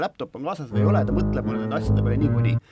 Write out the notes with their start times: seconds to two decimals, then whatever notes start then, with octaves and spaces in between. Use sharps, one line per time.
0.70 G#2
1.05 G#1
1.42 A2
1.84 G#1
2.17 A#2